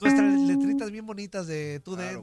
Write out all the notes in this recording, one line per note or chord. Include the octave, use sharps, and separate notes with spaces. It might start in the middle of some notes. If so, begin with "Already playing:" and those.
C#4